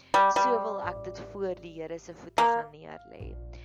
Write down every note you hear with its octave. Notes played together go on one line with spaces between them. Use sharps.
G3
G3
A#3